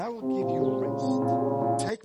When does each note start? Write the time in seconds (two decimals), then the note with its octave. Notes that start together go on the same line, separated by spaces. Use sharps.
0.22 C3 C4
0.41 A#2
0.61 G#3
0.82 A#2 C#3
1.02 C4
1.22 A#2
1.41 C#3 G#3
1.61 A#2